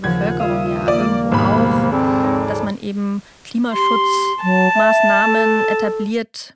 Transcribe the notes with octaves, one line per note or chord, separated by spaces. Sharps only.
D#2 C#3 F3 F#5 G#6
F4 E5 F5 D#6
A#3 D5
G#1 G#2 B2 G3 C5 B5
C4 G#4 A4 D5
D#4 C#5
G4 C6
F#3 A5
E5
A4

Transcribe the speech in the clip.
Bevölkerung ja irgendwo auch, dass man eben Klimaschutzmaßnahmen etabliert,